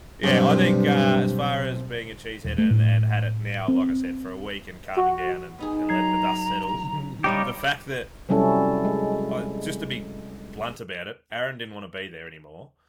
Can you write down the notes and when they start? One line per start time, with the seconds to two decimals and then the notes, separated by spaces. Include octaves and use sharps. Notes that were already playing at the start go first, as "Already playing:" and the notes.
0.24 B1 G2 C3
2.44 D#1
2.58 A3
2.71 A2
3.68 C4
4.97 F#4
5.59 B3 D#4 G#4
5.89 F#3 A#5 G#6 C7
7.24 G3 D#4 G4 C#5 D#5 F5
8.29 C3 F#3 G3 C#4 E4 A4
8.85 G#3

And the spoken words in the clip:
Yeah, I think uh, as far as being a cheesehead and, and had it now, like I said, for a week and calming down and, and let the dust settle, the fact that, uh, just to be blunt about it, Aaron didn't want to be there anymore.